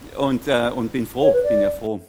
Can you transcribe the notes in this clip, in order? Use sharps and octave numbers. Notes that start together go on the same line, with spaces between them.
C#5
B4
D5